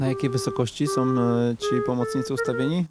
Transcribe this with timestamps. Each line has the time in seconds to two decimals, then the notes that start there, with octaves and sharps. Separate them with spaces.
0.05 F#4
0.11 G4
0.87 G4
1.62 G#4
2.00 A4
2.37 A#4
2.45 A4
2.52 A#4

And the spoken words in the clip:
Na jakiej wysokości są e, ci pomocnicy ustawieni?